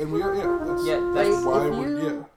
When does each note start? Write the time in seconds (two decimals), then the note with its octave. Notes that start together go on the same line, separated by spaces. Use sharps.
0.11 G#4
0.19 G4
0.37 G4
0.42 F4
0.59 D#4
0.66 F4
1.69 G4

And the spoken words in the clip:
And we, are- yeah, that's Yeah, that's like why if we're you yeah.